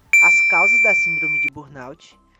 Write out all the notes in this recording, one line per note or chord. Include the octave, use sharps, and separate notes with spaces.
D7